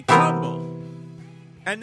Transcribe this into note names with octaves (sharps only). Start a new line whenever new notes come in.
C3 E3 B3 C4 A#4